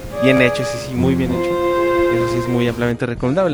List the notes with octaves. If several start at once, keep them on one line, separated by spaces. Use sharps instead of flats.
G#4 D5
F2
F4 C5